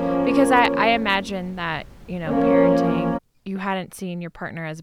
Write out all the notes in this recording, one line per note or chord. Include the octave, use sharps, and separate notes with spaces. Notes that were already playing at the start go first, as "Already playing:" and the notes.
Already playing: F3 A#3 C#4
F3 A#3 C#4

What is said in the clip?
because i i imagine that you know parenting you hadn't seen your partner as a